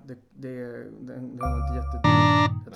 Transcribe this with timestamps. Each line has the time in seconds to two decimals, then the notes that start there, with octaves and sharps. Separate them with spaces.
1.41 C#2 F5 D6
2.04 G2 A#2 D#3 D4 A#5